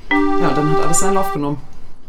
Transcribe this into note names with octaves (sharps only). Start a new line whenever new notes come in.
D4 G4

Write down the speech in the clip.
Ja, und dann hat alles seinen Lauf genommen.